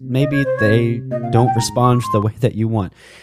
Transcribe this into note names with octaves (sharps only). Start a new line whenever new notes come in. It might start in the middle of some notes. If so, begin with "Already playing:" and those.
Already playing: C3
D#5
C#5
C5
C#5
C3
A#2 D#5
F5
G5
G5
G#2 A#5
C#6
C6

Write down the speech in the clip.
maybe they don't respond the way that you want.